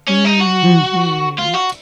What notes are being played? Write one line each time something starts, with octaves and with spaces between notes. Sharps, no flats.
C#4
D#4
F#4
F4
F#4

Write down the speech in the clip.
嗯嗯嗯，